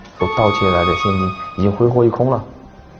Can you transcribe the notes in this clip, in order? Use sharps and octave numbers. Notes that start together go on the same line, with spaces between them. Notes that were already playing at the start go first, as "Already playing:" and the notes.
A4 C#6 D#6